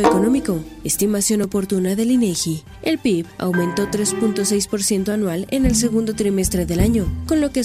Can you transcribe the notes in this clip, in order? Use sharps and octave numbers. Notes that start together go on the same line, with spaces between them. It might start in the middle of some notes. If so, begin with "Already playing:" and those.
D#3 E3 A#3
C#3 E3 F3 B5 G6
G#3 F#4 G4
D#3 A3
D2
E2 D3
E2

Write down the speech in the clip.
económico. Estimación oportuna del INEGI. El PIB aumentó 3.6% anual en el segundo trimestre del año, con lo que